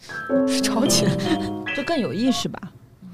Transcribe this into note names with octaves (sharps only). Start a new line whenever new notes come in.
E6 G6 G#6
C4 A4 C#5
C2 A#2 F3 D5 G7
G#2 F#4 F5 G7
G#6 B6 D7 E7 G7
F5 C#6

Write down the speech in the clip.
也不是超前，就更有意识吧？